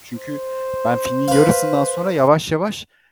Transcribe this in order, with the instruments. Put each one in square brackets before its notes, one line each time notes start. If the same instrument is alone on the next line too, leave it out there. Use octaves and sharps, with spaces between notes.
[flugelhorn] C5
[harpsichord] B4 F5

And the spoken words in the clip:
Çünkü ben filmin yarısından sonra yavaş yavaş